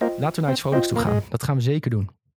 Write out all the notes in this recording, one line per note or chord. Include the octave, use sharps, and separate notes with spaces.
A#3 F4 C5 D#5 G5
C4
C4 F4 C5 D#5 G5
A#3
G#3